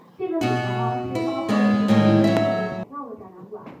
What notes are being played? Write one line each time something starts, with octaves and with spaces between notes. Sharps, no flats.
B2 F#4
E4
G#3 B3 C#4
A2 D#3 E3 G3 G#3
F#3 E5